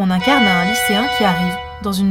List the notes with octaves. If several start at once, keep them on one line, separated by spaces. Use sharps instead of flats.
B4 F#5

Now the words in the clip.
on incarne un lycéen qui arrive dans une